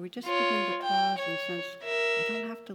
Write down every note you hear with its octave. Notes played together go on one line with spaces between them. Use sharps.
F4 C#5
G5
C#5
A#4 E5